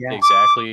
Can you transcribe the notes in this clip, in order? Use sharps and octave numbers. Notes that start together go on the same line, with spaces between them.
D6